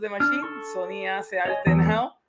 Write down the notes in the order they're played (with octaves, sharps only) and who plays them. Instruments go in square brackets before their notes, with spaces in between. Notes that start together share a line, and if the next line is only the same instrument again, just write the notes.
[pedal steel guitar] D4 F6
A4 C#6
C#5 D#5 G#5
[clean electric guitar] E2 [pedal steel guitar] A4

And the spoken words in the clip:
The Machine, Sony hace arte now.